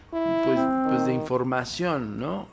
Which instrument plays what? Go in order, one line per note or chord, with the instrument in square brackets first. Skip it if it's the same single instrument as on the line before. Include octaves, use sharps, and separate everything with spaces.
[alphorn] E4
[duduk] C4
[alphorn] D#3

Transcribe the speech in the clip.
pues, pues de información, ¿no?